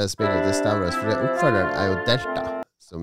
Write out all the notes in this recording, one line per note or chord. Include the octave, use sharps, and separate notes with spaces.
C3 G3 D4 E4
E4
C3 F3 C4 E4
D4
E4
F4
D2 D3 A3 D4 F4
A#2 A3 C4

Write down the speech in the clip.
spillet til Stavros, for oppfølgeren er jo Delta, som